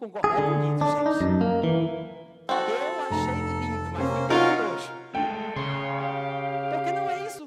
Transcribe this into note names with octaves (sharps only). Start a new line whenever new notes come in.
G#4
D3
D4
D#4
F#2
A#3
E3
C4 F#4 A4
F1 A#5
C3 A#3 C#4 C5
C#4 D#4 F4 F#4 A#4
G#3 A3 A4 G5
C#3 C#5 C6
G4 F5